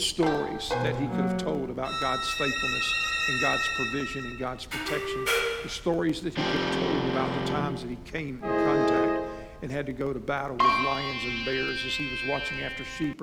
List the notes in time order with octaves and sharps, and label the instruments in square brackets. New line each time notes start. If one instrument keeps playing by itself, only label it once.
[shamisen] A3 G4
[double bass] B2 [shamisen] B4 C5 G#5
[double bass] F#3 A#3
[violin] E6 A#6
[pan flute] D#4
G4
A#4
[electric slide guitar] C3 F3 G3 C4 G4
[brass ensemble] G#1 A3 E4 G#4 C5 D#5
[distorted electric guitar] C5 G5 [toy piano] C#6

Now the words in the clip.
stories that he could have told about God's faithfulness and God's provision and God's protection. The stories that he could have told about the times that he came in contact and had to go to battle with lions and bears as he was watching after sheep,